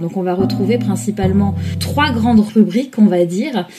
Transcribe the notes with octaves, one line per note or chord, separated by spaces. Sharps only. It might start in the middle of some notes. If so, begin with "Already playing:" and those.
A#2 G#3 B3 C4
F#2 C3 E3 F#3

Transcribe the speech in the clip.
Donc, on va retrouver principalement trois grandes rubriques, on va dire.